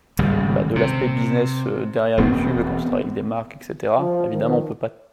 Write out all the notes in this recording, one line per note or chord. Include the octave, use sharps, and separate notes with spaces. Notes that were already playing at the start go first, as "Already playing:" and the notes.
G#1 C#3 G3
C3
E1 B3 C4
F3
D#3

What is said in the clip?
bah, de l'aspect business derrière YouTube quand tu travailles avec des marques, etc. Évidemment, on peut pas